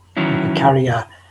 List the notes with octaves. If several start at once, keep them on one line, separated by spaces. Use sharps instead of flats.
D#3 E3 F#3 C#4 E4